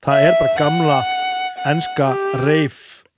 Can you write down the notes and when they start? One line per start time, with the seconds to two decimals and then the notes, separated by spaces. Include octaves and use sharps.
0.11 E5
0.59 F#5
1.58 F#5
2.07 G4